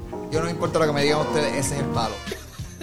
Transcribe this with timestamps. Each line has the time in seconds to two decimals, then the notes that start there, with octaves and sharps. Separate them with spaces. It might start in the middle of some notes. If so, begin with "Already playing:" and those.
Already playing: B1 A#2 F3
0.13 B1 G#4
0.34 A#2 F3 G#4
0.59 F2 A#4
0.83 F3 A#3
1.06 F2 A#4
1.20 B4
1.29 F3 A#3 A#4
1.52 F#2
1.76 D#3 A#3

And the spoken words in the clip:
Yo no me importa lo que me digan ustedes, ese es el palo.